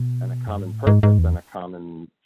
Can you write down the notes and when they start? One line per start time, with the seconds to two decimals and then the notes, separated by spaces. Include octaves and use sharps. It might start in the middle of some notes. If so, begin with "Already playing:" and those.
Already playing: B2
0.48 F#2
0.60 G#2
0.72 A2
0.87 G#2
1.03 G#2
1.19 E2